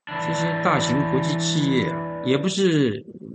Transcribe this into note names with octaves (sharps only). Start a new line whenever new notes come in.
E3 D4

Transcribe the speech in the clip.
这些大型国际企业啊，也不是